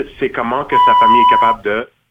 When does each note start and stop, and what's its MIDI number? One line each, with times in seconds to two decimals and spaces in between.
0.72 1.52 83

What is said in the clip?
c'est comment que sa famille est capable de